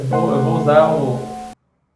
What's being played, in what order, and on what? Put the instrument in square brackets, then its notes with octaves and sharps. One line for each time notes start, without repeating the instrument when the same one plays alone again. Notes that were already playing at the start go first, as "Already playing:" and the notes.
[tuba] A3 [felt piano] C5 F#5 C6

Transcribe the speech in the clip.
Eu vou, eu vou usar o